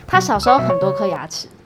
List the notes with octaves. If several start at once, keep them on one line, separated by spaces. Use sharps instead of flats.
B2 F#3
C#2
E6
C#5 C#6
B2 F#3 E5 E6
C#5 C#6
C#3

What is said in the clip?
他小时候很多颗牙齿。